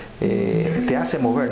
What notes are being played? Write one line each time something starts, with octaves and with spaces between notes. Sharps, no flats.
G3
E3
B3
B3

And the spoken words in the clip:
eh, te hace mover.